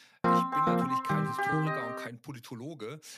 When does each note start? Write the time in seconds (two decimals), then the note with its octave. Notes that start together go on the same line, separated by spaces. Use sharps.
0.24 F3 A#3 C4
0.52 C4
0.67 F3 A#3
0.81 C4
1.09 D#3 G3 G4
1.38 G4
1.52 D#3
1.67 D#5